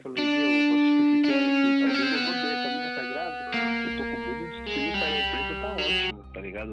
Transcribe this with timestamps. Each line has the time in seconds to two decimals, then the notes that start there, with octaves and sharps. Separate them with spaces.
0.18 D4
1.24 D4
1.30 C#4
1.86 C4
1.94 C#4
2.03 C4
2.15 B3
3.54 A#3
4.66 G#3
4.94 G3
5.78 F#3